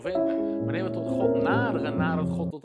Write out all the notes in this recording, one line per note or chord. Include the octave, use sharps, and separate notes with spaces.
C#5
C#4 E4 E5
G#3
A#2
C#4
C4 F4 C5
A#3 A#4
C#4
G#3 G#4
A#2 G4
F4
F2
C#3